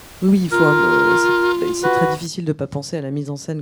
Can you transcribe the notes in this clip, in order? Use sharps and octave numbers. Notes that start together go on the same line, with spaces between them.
F4 A#4
F#4 B4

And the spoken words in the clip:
Oui, oui, il faut. euh, c'est bah, c'est très difficile de ne pas penser à la mise en scène